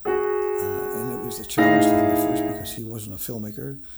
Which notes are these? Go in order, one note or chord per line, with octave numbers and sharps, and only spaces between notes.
F#4 G#4
A2 D#4 E4 G#4 F5 A#6